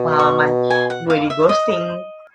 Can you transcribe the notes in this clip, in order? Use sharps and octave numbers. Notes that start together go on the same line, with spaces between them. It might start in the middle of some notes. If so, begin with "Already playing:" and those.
Already playing: B2
C#6
G#5
F#5
F5
E5
D#5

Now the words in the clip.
pengalaman gue di ghosting